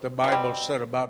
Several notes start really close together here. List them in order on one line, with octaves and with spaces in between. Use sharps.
B2 C4 G3